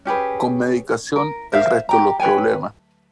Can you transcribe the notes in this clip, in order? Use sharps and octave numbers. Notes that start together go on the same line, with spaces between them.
C#4 G4 G#4 B4
A#4
A#4 C5 E5 F5
G4 G5 A#5
B4 C#5 G5 G#5